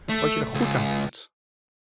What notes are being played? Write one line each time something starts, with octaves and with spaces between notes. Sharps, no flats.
A3
C#2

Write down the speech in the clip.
wat je er goed aan vindt.